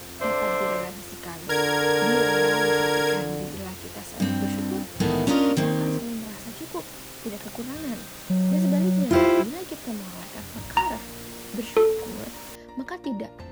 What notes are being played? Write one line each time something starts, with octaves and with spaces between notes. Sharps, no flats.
D3 C5 D5 E5
D3 A#4 G#6
G2 C4
E2 A2 D#3 G#3 A3 B3
C#4 D4 F4 A#4 D#5
D#3 A#3 C4
F#3
E4 F4 G4 C5
A#5
A4